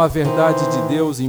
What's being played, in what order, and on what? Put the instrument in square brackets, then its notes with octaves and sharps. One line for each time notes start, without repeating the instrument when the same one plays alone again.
[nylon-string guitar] D#3 [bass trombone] E3 [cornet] C5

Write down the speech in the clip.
a verdade de Deus em